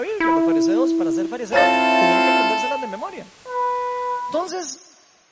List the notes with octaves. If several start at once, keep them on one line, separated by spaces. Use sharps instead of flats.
E4
C4 E4 F4 A4 C#5 F5 A6
B4